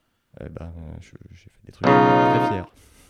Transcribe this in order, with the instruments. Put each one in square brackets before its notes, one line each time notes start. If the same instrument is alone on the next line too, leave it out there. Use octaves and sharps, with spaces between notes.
[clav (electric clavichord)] B1 C#3 [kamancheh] D#4 F4